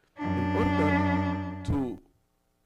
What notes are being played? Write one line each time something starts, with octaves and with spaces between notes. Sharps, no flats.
F#2 D4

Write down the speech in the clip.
in order to